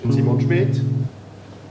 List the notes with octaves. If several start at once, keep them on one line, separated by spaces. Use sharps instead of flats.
A#2 C#3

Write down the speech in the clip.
Simon Schmidt.